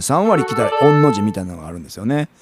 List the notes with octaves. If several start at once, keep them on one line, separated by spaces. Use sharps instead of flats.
A4
F#4
A4
D5
A4